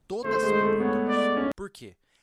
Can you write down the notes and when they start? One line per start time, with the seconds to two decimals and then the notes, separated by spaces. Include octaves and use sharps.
0.24 A3 C5
0.42 G#3
0.61 A3
0.79 B3 C#5
1.08 D5
1.36 C#4